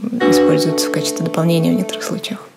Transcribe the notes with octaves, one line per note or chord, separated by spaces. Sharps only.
D4 F#4 B4 A#6
A3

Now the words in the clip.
используются в качестве дополнения в некоторых случаях.